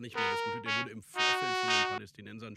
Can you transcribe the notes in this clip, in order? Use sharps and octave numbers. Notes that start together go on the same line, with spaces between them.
B3 A#4
C#4
D#4 F#4
D#4